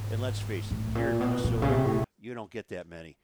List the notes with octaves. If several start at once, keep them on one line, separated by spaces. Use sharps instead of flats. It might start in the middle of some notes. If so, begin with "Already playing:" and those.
Already playing: G#2
A2
A#2
B2
A#2
C#3
C3
A2